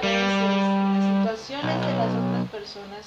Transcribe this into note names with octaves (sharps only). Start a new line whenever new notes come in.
G3
B1